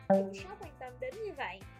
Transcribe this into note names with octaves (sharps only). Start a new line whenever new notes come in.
G3